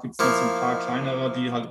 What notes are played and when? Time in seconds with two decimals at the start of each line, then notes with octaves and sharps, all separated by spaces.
0.19 F3 A#3 E4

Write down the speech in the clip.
gibt es noch so ein paar kleinere, die halt